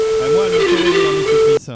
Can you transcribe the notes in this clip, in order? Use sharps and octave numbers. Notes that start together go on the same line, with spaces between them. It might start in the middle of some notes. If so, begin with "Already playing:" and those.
Already playing: A4
A4
G4
F4
E4
F4
G4
A4